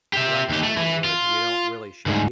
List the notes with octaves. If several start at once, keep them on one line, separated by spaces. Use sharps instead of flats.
G4 E5
D#2 G4
A3
E3
F4
D2 G#2